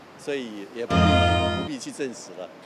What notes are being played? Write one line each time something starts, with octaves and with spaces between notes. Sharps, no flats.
F2 G#2 F4 A#4 D#5